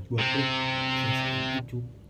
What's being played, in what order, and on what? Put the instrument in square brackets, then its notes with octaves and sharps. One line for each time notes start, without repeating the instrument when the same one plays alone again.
[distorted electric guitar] C3 C4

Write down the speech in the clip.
gue klik masih SMA cuk